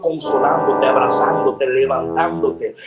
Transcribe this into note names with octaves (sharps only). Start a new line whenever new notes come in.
D#2 G#2 C#3 D4 G4 B4
E2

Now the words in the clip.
consolándote, abrazándote, levantándote